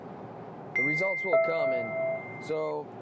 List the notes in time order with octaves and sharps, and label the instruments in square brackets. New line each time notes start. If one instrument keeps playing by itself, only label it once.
[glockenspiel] C7
[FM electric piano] E5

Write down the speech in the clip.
The results will come and so,